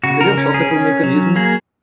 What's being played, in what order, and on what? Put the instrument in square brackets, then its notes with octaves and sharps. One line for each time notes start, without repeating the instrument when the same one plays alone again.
[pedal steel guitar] C#3 F#4
A#4
C#4
G#4
C#4
F#3
A#3 G#4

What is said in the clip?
Entendeu? Só que é por um mecanismo